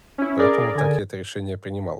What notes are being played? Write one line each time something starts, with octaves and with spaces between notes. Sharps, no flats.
C#4 E4
G#4 A#4 D5
D3 G#5